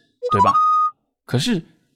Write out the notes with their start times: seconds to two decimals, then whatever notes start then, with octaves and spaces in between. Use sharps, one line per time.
0.23 B4
0.30 D#6
0.38 B5
0.46 C#6
0.53 D#6